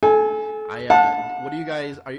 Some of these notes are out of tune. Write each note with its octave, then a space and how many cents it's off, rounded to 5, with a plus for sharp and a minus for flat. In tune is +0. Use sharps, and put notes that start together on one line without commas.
A4 -30 G#5 +0
F#5 -35 A5 +0